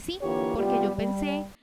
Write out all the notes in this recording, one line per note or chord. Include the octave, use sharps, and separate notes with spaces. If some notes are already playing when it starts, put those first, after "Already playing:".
D3 E3 A#3 F4 G4 C#5
C3 G3 B3 F4 G4
G3